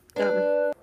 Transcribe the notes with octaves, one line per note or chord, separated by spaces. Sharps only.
D4 B4